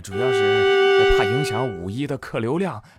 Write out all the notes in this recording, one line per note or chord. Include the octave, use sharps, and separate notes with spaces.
G4 F#5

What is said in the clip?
主要是怕影响五一的客流量，